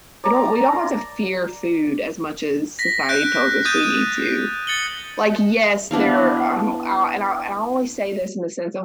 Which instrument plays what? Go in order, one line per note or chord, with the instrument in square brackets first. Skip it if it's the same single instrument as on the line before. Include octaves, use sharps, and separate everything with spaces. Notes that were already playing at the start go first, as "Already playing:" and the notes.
[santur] D5 A#5
[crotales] A#6 B6
F#6 G6 D7
D#6 G6 A6 D#7
A6 C#7 F#7 G7
[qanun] B3 D4 E4 F5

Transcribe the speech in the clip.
you don't. We don't have to fear food as much as society tells us we need to like yes there um, i and I, I always say this in the sense of